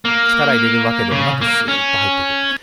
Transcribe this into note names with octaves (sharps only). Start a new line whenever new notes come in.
A#3
C#3
A#3
C#4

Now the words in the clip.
力入れるわけでもなくスーッと入っていく